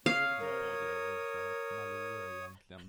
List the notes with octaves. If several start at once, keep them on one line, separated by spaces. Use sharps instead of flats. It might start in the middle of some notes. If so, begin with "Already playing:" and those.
C#5 F5 D#6
A#4